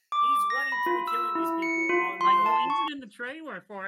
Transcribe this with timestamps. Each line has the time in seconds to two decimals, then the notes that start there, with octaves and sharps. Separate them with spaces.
0.12 D6
0.50 A#6
0.72 B5
0.86 F4
1.08 E6
1.35 E4
1.62 C#7
1.89 F4
2.21 C6
2.46 A5
2.70 C#6